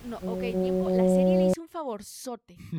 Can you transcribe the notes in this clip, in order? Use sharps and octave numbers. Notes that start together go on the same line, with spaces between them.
F#3
F#3
F#3